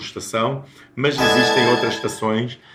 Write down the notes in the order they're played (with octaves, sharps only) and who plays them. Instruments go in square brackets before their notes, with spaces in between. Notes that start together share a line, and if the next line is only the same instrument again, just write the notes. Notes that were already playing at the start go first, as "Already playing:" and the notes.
[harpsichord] D3 G#3 B3 [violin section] E4 A5 G#6